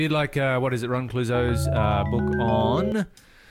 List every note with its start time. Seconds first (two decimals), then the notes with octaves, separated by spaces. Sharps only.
1.35 E2
1.49 C#3
1.65 E5
1.76 B5
1.91 G#5
2.06 G#3
2.19 F#4
2.33 G6
2.48 D#5
2.61 G4
2.77 C5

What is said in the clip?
you'd like, uh, what is it, Ron Cluzo's uh, book on